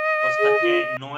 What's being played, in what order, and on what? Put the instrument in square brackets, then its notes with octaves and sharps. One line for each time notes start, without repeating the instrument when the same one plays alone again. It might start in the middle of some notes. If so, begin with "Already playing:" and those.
Already playing: [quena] D#5
[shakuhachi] G#4
F4